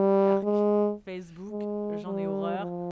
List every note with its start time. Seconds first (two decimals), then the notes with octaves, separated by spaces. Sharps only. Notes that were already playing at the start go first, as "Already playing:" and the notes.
Already playing: G3
0.44 G#3
1.51 G#3
2.06 G3
2.59 F3